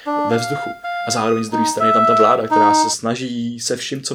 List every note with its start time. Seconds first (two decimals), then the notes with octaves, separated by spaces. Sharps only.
0.06 D4
0.31 F5
0.84 F5
1.17 D#6
1.52 D#4
1.80 E5
2.51 D#4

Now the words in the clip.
ve vzduchu. A zároveň z druhé strany je tam ta vláda, která se snaží se vším, co